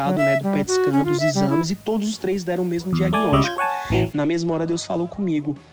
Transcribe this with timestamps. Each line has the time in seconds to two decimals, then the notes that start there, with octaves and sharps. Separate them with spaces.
0.05 F#3
0.18 E5
0.43 G3
0.68 F#4
0.92 C#4
1.05 F4
1.20 E5
1.35 G3
1.50 E4
2.93 E2
3.13 A3 D5 G#5
3.32 C#2 C#3 G3 D#5 E5 D6
3.44 F4 G6 G#6
3.58 C#5 F#5 G#5 A5
3.90 A1 E3 F#3